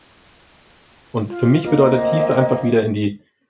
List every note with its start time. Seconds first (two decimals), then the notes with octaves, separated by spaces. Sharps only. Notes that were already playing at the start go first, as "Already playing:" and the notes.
1.29 F4
1.65 D2 A#3 C4 D#5